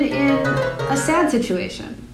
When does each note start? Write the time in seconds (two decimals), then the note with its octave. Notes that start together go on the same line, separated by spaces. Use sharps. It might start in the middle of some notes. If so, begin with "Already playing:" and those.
0.11 C3
0.28 D#3
0.44 C#3 B4
0.57 C5
0.62 E3 B4
0.79 C#3 A#4
0.97 F#3
1.14 G#3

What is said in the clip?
in a sad situation,